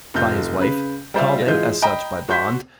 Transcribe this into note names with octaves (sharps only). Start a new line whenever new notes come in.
F1 A3 F4 G6
C#3 B4
G3 F4 C5 D5 E5 F5
G#2 E3 G#3 F4 G6
D#5 G5 A#5 B5
F#4 C6 G6 B6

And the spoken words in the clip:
by his wife, called Yeah. out as such by Bond.